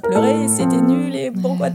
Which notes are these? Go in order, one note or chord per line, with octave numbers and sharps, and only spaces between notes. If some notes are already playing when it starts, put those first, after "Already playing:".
A#4
A2 A4
F3 C4